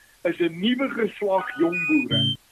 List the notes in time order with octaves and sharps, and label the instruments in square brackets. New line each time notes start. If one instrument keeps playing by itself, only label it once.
[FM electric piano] D#6 F#6
[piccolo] D#7
[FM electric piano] A2 C#3 [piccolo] G7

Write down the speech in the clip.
is 'n nuwe geslag jong boere.